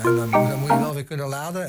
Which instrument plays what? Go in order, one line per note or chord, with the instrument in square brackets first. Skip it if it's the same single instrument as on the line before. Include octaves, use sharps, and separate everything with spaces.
[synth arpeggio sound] F4 A#4
G#3 D#4 G4 G5 C#7
A3 A#3 C#4 D#4 A#4